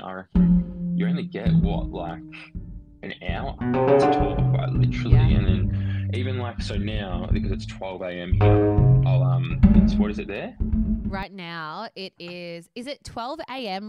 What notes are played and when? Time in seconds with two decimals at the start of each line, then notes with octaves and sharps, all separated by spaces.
0.35 F3
1.46 E3
1.63 D#3
2.55 D3
3.29 D3
3.61 B2
3.73 C3
3.87 C#3
4.02 D3
4.19 C#3
4.38 C3
4.75 B2
5.12 A#2
5.29 G#2
5.48 G2
6.58 G2
6.76 G#2
6.94 A2
7.13 A2
7.31 A2
8.31 G2
8.40 G#2
8.78 C3
9.50 C#3
9.63 G3
9.74 G#3
10.60 A3
10.72 A3
10.85 G#3
11.05 G3